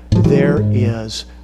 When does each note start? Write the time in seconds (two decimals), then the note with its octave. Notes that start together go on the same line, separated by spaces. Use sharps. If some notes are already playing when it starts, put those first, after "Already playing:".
0.12 G#2 F3
0.24 D#3 E3 F#3 G#3
0.57 G#2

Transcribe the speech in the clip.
there is.